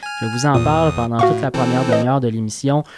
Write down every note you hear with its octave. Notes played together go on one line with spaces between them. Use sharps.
G#5 F6
E2 A#2 D#6
A2 F#4 F5 C#6
E3 C4 A4
B4 D#5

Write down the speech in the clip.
Je vous en parle pendant toute la première demi-heure de l'émission.